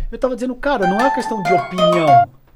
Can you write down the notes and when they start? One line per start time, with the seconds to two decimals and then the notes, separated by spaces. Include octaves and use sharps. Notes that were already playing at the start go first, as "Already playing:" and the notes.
0.82 G5
0.99 A5
1.20 A5
1.45 F5
1.58 C#6
1.78 D#5
1.92 C#6
2.07 F5